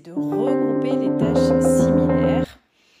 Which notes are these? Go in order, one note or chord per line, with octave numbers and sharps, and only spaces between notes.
D3
G4
C4
D3
D3
C4
D3
E2
C4
C4
C4
E2
D3
C4
C4